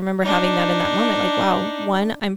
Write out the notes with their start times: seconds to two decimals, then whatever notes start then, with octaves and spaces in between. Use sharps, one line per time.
0.22 D4 D#4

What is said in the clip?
remember having that in that moment like wow one I'm